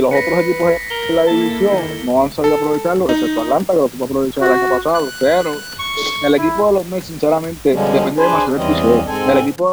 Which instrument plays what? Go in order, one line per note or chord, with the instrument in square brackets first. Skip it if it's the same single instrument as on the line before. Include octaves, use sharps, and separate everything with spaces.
[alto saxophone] B4 [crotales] A#6 B6 C#7
[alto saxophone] A#4 [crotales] G7
[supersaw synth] A#3 E4 A4 [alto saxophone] A5
[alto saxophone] D#3
[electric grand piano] A4
D#4
[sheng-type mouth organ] F#4
F#6
C#6
E4
[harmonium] B2 D3 F3 G3 G#3 C#4
D4 G#4 B4 C5 G#5
E2 E3 G3 C4 C#4 D#5
G#2 C4 A4 G#5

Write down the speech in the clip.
los otros equipos en la división no han sabido aprovecharlo, excepto Atlanta, que lo supo aprovechar el año pasado. Pero el equipo de los Mets, sinceramente, depende demasiado del picheo. El equipo